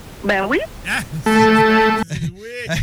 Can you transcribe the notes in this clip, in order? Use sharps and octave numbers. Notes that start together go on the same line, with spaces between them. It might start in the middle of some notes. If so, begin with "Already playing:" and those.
A3